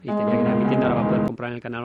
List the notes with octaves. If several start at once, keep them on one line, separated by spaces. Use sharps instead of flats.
G#3
B2 A#3
C#2 A#3
C#2 G#3
E2
G#3
D#3
G#3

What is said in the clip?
y tenía que ir a mi tienda, ahora va a poder comprar en el canal